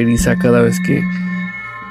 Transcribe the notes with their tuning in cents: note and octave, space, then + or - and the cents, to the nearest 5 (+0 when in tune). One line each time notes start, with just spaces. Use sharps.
F#3 -40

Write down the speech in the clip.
eriza cada vez que